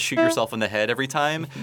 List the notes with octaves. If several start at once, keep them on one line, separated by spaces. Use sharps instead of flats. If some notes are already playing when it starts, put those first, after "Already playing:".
E4